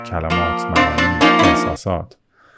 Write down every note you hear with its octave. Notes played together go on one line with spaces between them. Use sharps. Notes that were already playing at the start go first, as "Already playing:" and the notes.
Already playing: A#2
F3 A#3
A#2 C4 D4
C4 D4
F3 A#3 C#4 D#4
E4
C#4 D#4